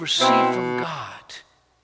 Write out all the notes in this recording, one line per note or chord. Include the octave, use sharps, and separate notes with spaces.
B2 C4 E4